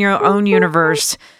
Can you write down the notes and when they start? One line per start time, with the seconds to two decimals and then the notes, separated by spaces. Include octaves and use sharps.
0.20 G#4
0.52 A4
0.83 A4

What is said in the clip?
your own universe.